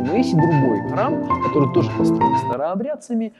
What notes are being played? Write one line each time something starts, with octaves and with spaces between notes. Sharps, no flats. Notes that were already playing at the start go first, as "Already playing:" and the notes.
Already playing: G2 G5
F3 C4 E4
A#2 A5
F3 A#3 D4
C3
F3 A#3 D4
F2 C6
C3 F3
A2
E3 A3 E4
C3 A#5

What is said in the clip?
Но есть и другой храм, который тоже построен старообрядцами.